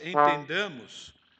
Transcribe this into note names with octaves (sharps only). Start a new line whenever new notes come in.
D3